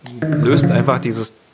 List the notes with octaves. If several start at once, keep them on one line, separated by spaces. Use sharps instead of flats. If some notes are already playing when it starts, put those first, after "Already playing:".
D#3
D3
A#2
C#3
F3